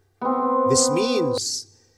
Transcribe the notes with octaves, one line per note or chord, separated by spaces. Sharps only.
B3 C4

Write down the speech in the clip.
This means